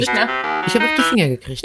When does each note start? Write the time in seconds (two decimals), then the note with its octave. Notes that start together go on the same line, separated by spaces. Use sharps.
0.07 B2
0.28 C3
0.43 D#2
0.63 F#3
0.80 D#4
0.98 E3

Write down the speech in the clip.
Nicht mehr. Ich habe auf die Finger gekriegt.